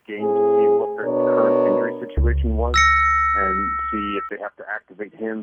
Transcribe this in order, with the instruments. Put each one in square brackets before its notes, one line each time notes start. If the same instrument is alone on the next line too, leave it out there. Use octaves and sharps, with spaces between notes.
[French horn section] A2 C4 G#4
B2 D4 A#4 C#5
[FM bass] C#2
[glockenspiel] E6 A#6 C#7